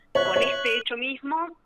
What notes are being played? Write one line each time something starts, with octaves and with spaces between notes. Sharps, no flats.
C#5 F#6 B6 F#7
E5
C#5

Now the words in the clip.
con este hecho mismo.